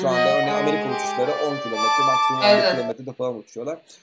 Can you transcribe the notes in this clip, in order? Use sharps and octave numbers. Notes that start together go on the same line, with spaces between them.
D#5 F#5
G#3
G4
D5
A5 D6
E5